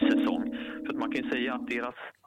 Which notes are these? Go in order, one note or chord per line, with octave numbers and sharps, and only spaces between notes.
A#3 B3 C#4 D#4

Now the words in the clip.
säsong. För att man kan ju säga att deras